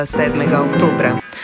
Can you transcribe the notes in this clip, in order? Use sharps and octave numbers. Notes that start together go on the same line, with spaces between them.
A#2 G3 B3 A#4
C#3 E3 G#3 C4
A2 E3 G3 C4 C5
A2